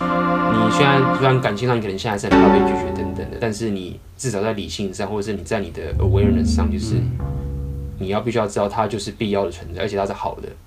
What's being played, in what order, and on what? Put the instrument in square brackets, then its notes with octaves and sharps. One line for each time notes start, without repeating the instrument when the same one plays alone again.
[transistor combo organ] F3 C4 D4
[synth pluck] A1 G3 C#4 F#4 A4 A5
[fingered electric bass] D2 G#2
D#2 G#3 A#3 C4
E2 B2
G1 C#2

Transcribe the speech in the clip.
你虽然虽然感情上你可能现在是很怕被拒绝等等的，但是你至少在理性上，或者是你在你的 awareness 上，就是 你要必须要知道它就是必要的存在，而且它是好的，